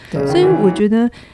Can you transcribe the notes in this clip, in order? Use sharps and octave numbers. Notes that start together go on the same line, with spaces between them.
C#3
D#3
E3
F#3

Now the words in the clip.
对，所以我觉得。